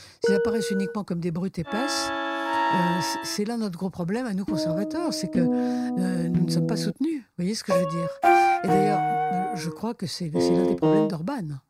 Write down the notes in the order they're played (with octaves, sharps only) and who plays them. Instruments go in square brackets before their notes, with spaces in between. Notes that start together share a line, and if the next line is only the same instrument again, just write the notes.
[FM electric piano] A#4 F#6
[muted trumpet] C#4 [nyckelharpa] E4 A5
[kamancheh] A#5
[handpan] D#4
B3
E3
[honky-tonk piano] C#5
[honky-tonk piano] F4 [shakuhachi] G5
[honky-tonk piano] D#3 [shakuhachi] F#5
[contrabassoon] F2
D#3